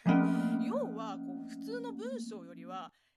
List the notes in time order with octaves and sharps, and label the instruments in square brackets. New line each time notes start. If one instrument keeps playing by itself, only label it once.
[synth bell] F3 A3 A#3 C4 C#4